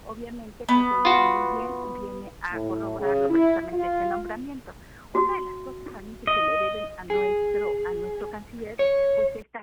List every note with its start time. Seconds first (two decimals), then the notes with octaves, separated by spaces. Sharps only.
0.69 B3
1.05 F4 F#4
2.52 A2
2.99 C#3
3.30 E4
3.73 F4
5.15 F#4
6.27 D#5
7.10 G#4
8.79 C#5